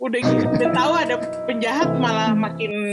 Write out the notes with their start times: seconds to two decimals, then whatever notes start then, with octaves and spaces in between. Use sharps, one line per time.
0.25 B2 F#3 A#3 D#4
0.46 D#4
0.65 E4
1.81 C3 E3 A3 C4 E4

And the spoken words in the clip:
Udah Iya. udah tahu ada penjahat malah makin